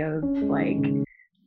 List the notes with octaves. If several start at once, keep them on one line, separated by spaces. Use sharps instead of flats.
C#4
G#3
D#3
C#3